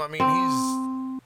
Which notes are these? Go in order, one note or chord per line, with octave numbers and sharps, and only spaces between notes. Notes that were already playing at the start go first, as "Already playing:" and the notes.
C4